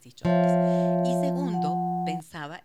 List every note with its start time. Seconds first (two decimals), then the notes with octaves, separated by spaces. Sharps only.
0.25 F3 C#5 E5 F5
1.54 F#5